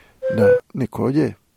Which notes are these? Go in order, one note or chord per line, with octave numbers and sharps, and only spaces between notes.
C5
B4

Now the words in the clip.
na nikoje.